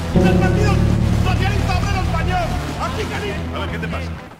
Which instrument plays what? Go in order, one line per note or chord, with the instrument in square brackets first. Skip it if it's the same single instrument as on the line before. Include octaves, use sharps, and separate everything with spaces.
[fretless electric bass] D1 A2 F3 F#3